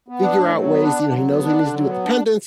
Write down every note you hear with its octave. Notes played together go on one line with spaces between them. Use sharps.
B3
D4
A2
F#3
B3
D4
D3
F#3
B3
D4
D3
F#3
B3
D4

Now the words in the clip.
figure out ways, you know, he knows what he needs to do with the pendants.